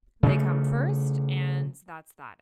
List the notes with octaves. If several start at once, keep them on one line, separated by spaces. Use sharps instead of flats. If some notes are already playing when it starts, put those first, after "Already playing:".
C#3 A3